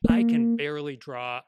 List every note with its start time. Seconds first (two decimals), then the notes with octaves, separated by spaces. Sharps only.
0.04 A3
0.09 A#3